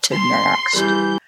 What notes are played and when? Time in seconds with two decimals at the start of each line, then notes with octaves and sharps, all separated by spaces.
0.11 C6
0.73 E3 G3 G6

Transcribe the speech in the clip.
to the next.